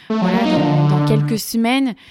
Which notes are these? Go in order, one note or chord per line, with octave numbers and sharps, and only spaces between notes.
A3
F#3
A#3
D#4
D3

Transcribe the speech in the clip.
voilà, dans, dans quelques semaines